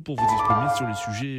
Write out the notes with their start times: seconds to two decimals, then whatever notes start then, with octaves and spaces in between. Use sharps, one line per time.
0.18 A5
0.29 B5
0.39 D6
0.50 F5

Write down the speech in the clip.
pour vous exprimer sur les sujets